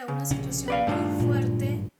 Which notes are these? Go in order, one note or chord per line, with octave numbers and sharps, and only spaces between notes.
C#3
A#1 C3 C#4
B4 D5 F5
G2 A#2 D#3 A3 D4 F4
G#1 G2 A#2 F#3